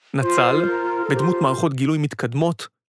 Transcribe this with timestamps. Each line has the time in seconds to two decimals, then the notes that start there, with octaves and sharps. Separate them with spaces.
0.22 F4 C5
0.69 A#4
1.05 A4
1.14 G4 C5
1.29 F4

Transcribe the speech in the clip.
נצ"ל, בדמות מערכות גילוי מתקדמות,